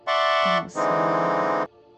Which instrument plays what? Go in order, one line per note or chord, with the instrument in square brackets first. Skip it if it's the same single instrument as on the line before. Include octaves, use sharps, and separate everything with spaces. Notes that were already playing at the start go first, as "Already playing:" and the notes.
[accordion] D5 E5 F#5 A5 C6 C#6
D3 E3 G#3 C4 D#4